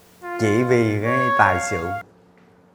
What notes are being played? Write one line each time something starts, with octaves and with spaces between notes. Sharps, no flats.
F4
C#5
F5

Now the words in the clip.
Chỉ vì cái tài xỉu